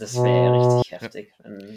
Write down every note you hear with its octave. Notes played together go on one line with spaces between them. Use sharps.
B2